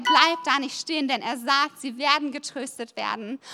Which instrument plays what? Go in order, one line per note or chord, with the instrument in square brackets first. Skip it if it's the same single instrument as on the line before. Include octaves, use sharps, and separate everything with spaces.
[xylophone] B5 F#6 B6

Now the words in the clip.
bleibt da nicht stehen, denn er sagt, sie werden getröstet werden.